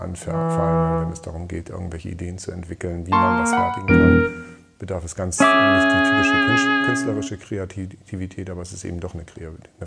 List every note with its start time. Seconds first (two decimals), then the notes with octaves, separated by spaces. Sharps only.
0.23 E3
3.12 A#3 A5 C6 C#6
3.53 F#5 B5
3.88 E1 F2 F3 B3 A#4 D7
5.40 C#4 G#4 E5 D6